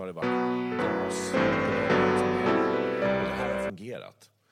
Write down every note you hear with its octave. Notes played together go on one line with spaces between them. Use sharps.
B2 F#3 B3 B4
A4
G1 F#2 F#3 A3 E4 B4
A1 G2 E3 A3 C4 C5
C5
B4
G1 G2 D3 F#3 B3 A4
B2 G3 C4 E4 A4
B4
C2 C3 G3 D5
D5
C5